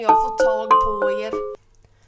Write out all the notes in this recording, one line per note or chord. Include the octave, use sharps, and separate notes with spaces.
A4 A5
C5
A4 C6
C5
G#4